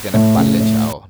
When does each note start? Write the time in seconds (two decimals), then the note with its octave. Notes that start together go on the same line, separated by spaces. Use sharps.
0.14 A2
0.37 A2 C#3
0.60 A2